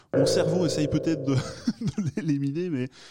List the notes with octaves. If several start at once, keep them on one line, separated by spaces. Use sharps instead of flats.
A1 A#4 C5